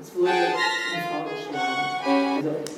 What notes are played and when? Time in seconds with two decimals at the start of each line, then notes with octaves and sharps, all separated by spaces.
0.24 G#4 F#5 G5 A5
0.55 A5 C6 F6 A#6 B6
0.92 F4
1.25 G#4
1.54 F#5 C#6
2.03 C#4 F#4 G4 G#5 B5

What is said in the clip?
Es wurde eine Frau geschlagen. Also